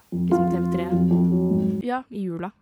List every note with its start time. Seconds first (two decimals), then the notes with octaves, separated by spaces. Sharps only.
0.12 F2
0.32 F2 F4
0.52 F2
0.72 F#3
0.92 F2
1.11 F2
1.31 F#3
1.50 G#2